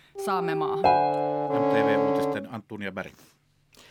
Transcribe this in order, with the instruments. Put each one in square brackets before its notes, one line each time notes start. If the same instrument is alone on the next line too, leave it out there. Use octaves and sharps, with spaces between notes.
[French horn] G4
[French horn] D3 [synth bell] C5 G#5 [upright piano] E5 F#5 B5
[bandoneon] D3 [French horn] C#4